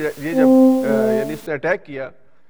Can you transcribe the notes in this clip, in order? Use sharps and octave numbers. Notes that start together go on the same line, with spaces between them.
C4
A3